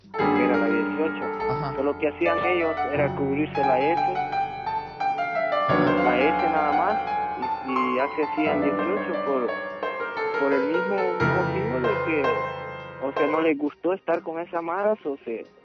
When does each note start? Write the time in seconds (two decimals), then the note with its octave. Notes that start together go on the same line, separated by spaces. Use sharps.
0.14 A4
0.19 F#2 D3 G3 A#3 C#4 G#4
0.36 G#4
0.54 A#4
0.71 A#4
1.05 A#4
1.22 A4
1.40 A4
2.26 D5
2.43 F#5
2.60 E5
2.77 F#5
2.94 F2 C#3 F#3
3.55 G#5
3.63 G5
3.81 G#5
3.97 G5
4.15 F#5
4.32 G5
4.66 A5
5.00 G5
5.18 F5
5.35 E5
5.52 D5
5.69 D#2 D#3 F#3 B3 D4 C#5
5.87 C5
5.97 F5
6.04 F#5
6.21 G#5
6.39 G5
6.56 F5
6.68 G5
6.72 F#5
6.90 G5
7.07 G#5
7.42 A5
7.68 C#6
7.76 C6
7.99 B5
8.22 A5
8.37 F5
8.45 F#2 D#3 G3 B3 D4 E5
8.62 D5
8.79 C5
8.97 C#5
9.13 D5
9.48 C#5
9.83 C5
10.00 A#4
10.17 A4
10.34 A#4
10.52 B4
10.74 A#4
10.98 A4
11.20 F2 C#3 E3 A3 A#4
11.84 C5
11.89 B4
12.24 C5
13.16 C5
13.27 B4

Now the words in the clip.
que era la 18. ajá, Solo que hacían ellos era cubrirse la S, ajá, la S nada más, y, y ya se hacían 18 por, por el mismo motivo de que, o sea, no les gustó estar con esa Mara, o se,